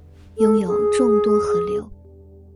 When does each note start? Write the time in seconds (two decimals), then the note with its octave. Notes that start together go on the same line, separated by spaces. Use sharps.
0.38 A4
0.67 G#4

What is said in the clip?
拥有众多河流。